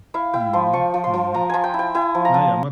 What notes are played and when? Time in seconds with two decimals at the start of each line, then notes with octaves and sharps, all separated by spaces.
0.14 E4 F5
0.33 E4 G5
0.53 F3 C6
0.73 F3 C#6
0.94 F3
1.04 C6
1.13 F3
1.34 F3 A#5
1.49 F3 G#5
1.64 G5
1.74 E4
1.79 G5
1.95 E4 G#5
2.15 F3
2.25 A#5
2.34 F3